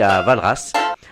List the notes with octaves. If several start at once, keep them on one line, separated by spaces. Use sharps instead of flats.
E5 F5
F3 A3 F5 A5